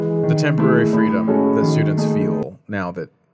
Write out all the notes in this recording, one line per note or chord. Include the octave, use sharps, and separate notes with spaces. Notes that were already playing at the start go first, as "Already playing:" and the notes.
Already playing: E3 G#3
D#3
A3 E4 G#4
A2
G#3 C#4 F#4 A4
D#3
A3 D#4 G#4